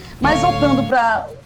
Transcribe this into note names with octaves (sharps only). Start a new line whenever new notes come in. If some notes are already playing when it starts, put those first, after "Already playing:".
D1 D2 A3 C#5 F5